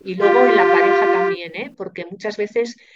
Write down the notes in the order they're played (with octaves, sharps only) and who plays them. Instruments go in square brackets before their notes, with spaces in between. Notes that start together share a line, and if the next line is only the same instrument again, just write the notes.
[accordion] F4 [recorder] G4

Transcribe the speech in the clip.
Y luego en la pareja también, ¿eh? porque muchas veces,